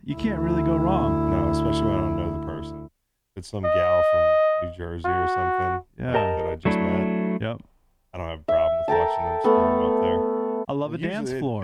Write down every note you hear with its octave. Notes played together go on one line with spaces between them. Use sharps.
D2 E4
D#5
F#4
G4 A#4 D#5 A5
F#3 A3 D4 E4
E5
A4 A#4 G5 A5
A3 B3 A4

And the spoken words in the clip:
You can't really go wrong. No, especially when I don't know the person. It's some gal from New Jersey or something like, Yeah. that I just met. Yep. I don't have a problem with watching them squirm up there. I love a dance floor.